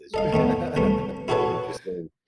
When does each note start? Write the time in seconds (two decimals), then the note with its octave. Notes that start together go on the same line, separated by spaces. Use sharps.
0.14 A4 D#5 F5
0.33 A2 D#3 A3 B3
0.76 C2 A2 E3 A3
1.28 E4 F#4 G#4 A4 B4 C#5